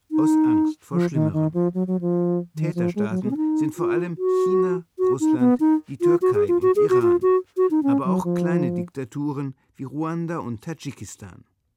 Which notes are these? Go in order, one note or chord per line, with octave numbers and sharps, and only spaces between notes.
D#4
F3
D#3
D#3
F3
F#3
F#3
F3
D#3
F3
G#3
F#3
G#3
C#4
D#4
F4
F#4
F#4
D#4
B3
D#4
F4
F#4
G#4
F4
F#4
G#4
F#4
F4
F#4
F#4
D#4
C#4
F#3
F3